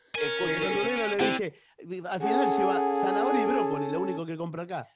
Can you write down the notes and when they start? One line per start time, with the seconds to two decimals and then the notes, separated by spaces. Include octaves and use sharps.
0.15 C#4 A#4 G#5
1.19 D3 C4 E4 G4
2.21 C#4 G#4 A4 F#5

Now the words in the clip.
Escuche, El Eh, verdulero le dice, al final lleva zanahoria y brócoli, lo único que compra acá.